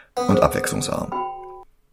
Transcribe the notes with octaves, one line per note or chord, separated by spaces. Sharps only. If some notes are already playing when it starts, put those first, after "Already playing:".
B3
G#4 A#4 C5
F#4 G5 B5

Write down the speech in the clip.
und abwechslungsarm.